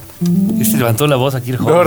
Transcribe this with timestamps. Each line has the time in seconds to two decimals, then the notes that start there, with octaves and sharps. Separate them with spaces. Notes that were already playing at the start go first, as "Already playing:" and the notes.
0.21 F3
0.35 G3
0.48 A3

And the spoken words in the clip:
Y se levantó la voz aquí el No, joven.